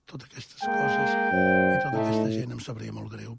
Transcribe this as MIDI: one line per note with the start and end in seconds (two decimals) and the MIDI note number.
0.63 1.31 56
0.63 1.31 58
0.63 2.13 79
1.32 1.74 42
1.32 1.80 46
1.32 1.80 72
1.92 2.40 45
1.92 2.22 57
1.92 2.22 63